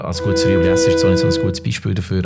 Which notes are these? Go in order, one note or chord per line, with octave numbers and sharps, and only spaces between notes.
E4 B4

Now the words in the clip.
Als gutes Rüebli-Essen ist so nicht so ein gutes Beispiel dafür.